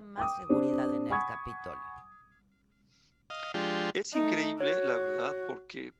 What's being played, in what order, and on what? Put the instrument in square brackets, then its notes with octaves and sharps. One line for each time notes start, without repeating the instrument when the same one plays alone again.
[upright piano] G5 D6 D#6
C4 D4 G4 C5
F#5 G#5 B5 C#6 D#6 G#6
[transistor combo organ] D#5 F5
F3 G#3 D4 F4 G4
[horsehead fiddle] A3 D#4
[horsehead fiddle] F#4 [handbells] C#5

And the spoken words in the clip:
más seguridad en el Capitolio? Es increíble, la verdad, porque,